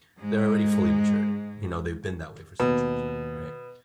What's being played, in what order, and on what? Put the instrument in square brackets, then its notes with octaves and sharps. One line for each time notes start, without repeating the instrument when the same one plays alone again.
[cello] G#2 G#3
[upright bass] D#2 [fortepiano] B2 [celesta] B4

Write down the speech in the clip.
they're already fully matured. You know, they've been that way for centuries already, right?